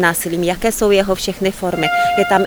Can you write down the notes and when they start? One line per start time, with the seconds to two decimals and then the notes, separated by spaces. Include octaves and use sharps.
1.76 F5